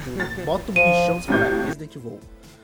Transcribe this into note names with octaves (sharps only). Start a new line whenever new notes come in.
A6
F3 D#7
G#1 A2 G4 G6